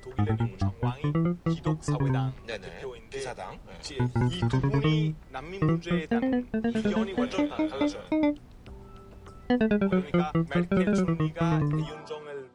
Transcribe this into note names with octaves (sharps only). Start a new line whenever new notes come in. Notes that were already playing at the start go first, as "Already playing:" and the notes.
G#2
A2
A#2
G2
B2
D3
E3
F3
E3
D#3
D3
C#3
C3
B2
A#2
B2
A#2
C3
C#3
C#3
D#3
D#3
E3
F3
A#3
C4
B3
A3
A#3
A3
G#3
A3
B3
D4
D#4
D4
D#4
D4
B3
A3
G#3
G3
F#3
F3
E3
F3
G3
F#3
G#3
G3
F#3
E3
D#3
E3
D#3
D3
D#3